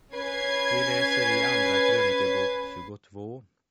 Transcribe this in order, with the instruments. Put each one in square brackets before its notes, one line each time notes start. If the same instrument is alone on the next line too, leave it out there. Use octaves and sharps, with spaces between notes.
[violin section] C#4 G#6 C7 [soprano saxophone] B4